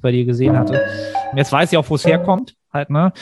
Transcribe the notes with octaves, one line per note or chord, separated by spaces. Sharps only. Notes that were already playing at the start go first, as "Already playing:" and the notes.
G#2 G3 A3
C#5 D5
G5
F3 F#3